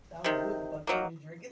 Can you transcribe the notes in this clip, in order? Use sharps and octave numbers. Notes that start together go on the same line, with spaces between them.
C3 D#3
D#3 F#3 A#3